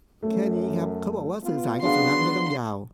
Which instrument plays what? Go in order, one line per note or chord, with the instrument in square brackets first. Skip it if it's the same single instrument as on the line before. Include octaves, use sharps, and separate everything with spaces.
[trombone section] F#2 [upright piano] A3
[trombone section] B3 F4
[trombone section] F#3 B3 F#4 [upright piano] D4 G#4 F5 [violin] C6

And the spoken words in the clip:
แค่นี้ครับเขาบอกว่าสื่อสารกับสุนัขไม่ต้องยาว